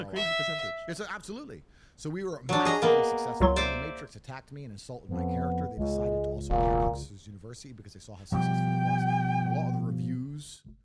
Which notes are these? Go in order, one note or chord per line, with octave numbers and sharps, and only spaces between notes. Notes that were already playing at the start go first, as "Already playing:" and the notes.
E5
F#3 D4
G#4 D#5 A#5
A#3 B3
C#2 F#3 C6
C5 D5 E5
F2 B3
C#2 G#3
E1 A#2
B2 F3 G3 G5